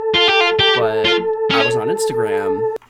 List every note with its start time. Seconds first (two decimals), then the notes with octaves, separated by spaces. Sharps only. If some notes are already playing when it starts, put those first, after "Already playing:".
Already playing: A4
0.14 F4
0.28 G4
0.40 F4
0.59 G4
1.05 F4
1.50 C#4